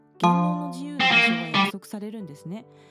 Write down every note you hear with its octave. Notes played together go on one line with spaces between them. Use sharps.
F3
C4
A#3
G3